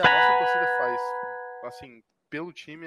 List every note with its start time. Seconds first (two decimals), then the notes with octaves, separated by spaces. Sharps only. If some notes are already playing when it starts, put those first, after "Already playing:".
0.04 B4 F#5 G#5 A#5 B5